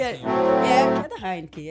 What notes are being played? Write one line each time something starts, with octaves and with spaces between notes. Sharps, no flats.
A2 F#3 A3 C4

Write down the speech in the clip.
Heineken hoje, né? É a que é da Heineken.